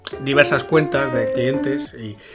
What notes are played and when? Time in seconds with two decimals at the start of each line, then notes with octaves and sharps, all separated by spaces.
0.13 G4
0.33 F4
0.53 G4
0.73 F4
0.94 D#4
1.13 C4
1.34 C4
1.54 D4